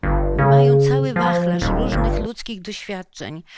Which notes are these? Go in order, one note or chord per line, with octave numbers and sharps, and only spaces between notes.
G1
C#3
F3
D#1
G1